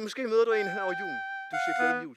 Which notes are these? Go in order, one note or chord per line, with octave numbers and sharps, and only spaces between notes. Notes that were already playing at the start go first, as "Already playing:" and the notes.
G5
F5 F#5
B3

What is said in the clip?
måske møder du en her over julen, du siger glædelig jul